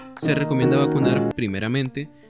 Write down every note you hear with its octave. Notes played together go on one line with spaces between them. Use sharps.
D#3 A#3 D#4
D#3 A#3 C#4 F#4
A#2 G#3 C#4 F#4